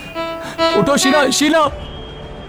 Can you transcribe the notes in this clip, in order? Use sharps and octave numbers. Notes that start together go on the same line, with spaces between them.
E4
E4
F#4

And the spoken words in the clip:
उठो शीला शीला!